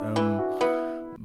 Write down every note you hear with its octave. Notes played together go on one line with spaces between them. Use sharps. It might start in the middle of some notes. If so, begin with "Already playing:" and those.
Already playing: D4 E4
E3 E4
F#4
B3 E4